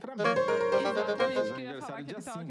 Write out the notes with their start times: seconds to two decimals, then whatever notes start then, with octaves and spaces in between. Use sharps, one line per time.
0.19 G#3
0.24 A#3 C#5
0.36 C5
0.48 G#3 A#4
0.61 A#4
0.72 G3 C5
0.84 G3
0.96 G#3
1.08 G#3
1.19 A#3 C5
1.35 G#3 C5